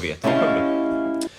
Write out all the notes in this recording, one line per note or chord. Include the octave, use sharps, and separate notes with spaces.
A3 C#4 E4 G4 D#5 F5